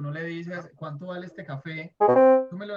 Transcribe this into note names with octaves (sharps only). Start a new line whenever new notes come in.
G#3
B2
C4